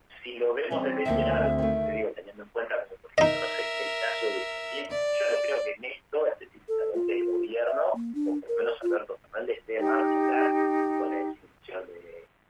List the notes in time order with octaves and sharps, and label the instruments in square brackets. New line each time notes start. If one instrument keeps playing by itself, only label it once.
[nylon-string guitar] E3 G3 C#4 [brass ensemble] C4
[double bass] D2 [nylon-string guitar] D#3 F3 A#3 [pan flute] E5
[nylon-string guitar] D#3 A3
[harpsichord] D#4 D#5 [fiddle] A#4 E5
[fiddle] D5
[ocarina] A4
F4
E5
A#3
D4
A#4
F4
[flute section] D#4 G4 G5